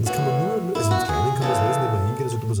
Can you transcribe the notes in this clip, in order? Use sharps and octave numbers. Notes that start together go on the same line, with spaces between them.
A2 E3 F#4
E4
F#4
G#4
F#2 C#3 E3 A4